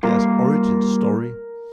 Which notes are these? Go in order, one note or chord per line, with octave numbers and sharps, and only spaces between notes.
G3 A#3 F4 A#4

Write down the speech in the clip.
deres origin story